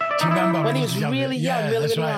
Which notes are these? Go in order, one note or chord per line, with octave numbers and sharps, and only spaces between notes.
E5
D5
D#4
E4